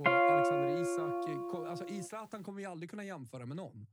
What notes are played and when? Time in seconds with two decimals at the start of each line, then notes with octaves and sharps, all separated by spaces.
0.06 F4 C#5 F5 C6